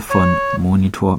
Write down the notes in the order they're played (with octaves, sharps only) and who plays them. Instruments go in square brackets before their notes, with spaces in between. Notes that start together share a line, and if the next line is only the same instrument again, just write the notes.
[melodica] C#5